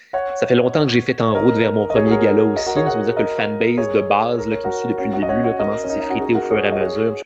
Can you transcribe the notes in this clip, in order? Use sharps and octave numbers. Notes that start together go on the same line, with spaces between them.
C#5 F#5
C#5
A#4 D#5
D#5
G#4 C#5
G#4
F#4 A#4
A#4 D#5
F#4 A#4
G#4 C#5
C#5 F#5
A#4 D#5
G#4 C#5
A#4
C#5
F#4 A#4
C#4 F#4
C#4 F#4
D#5
C#5 F#5
C#5 F#5
A#4 D#5
C#4
D#4
D#4
C#4 F#4
D#4 G#4
F#4 A#4
G#4 C#5
D#5
G#4 C#5